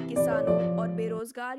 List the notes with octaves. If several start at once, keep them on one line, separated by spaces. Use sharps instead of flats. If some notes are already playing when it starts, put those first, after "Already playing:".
Already playing: C3 E3
C3 E3 D5
C#5
F3 D5